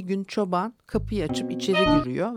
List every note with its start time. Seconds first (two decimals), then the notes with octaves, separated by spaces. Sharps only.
0.94 G#1
1.29 B2 C4
1.73 D#5
1.86 F1 A#2 D4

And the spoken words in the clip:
gün çoban kapıyı açıp içeri giriyor